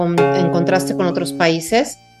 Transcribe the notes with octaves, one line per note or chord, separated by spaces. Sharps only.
C#3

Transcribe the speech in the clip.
en contraste con otros países,